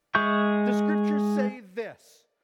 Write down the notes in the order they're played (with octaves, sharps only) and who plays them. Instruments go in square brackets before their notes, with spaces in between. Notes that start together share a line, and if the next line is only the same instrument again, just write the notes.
[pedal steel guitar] G#3 G#4 E5 C#6 G6